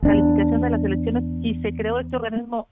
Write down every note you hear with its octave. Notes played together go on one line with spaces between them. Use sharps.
E2 D4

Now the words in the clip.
calificación de las elecciones y se creó este organismo